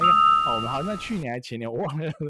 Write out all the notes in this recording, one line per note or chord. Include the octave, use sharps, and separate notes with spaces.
D#6 E6 F7